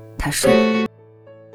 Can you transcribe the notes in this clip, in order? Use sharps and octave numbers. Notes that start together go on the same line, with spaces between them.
A3 F#4 G4 C5 C#5